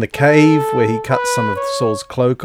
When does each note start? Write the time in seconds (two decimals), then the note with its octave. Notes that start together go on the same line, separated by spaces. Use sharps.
0.16 A4
1.10 B4
1.57 C#5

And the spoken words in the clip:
the cave where he cuts some of Saul's cloak